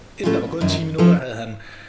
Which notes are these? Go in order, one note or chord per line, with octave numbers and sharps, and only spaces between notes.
A2 A3 C#4 F4
F#2 D#3 F#3
F3 A3 C#4 A4